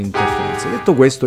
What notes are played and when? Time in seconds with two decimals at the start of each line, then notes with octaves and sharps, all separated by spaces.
0.14 G#2 G4 G#4 F#5 G#5 A#5